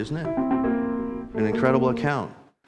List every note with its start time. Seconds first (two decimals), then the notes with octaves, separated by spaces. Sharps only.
0.25 E4
0.37 C4
0.51 C4
0.64 A#3
1.35 A3
1.52 A#3
1.70 A#3